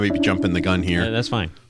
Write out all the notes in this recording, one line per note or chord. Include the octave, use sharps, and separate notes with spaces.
C#4 D4 E4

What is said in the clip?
may be jumping the gun here. Uh, that's fine.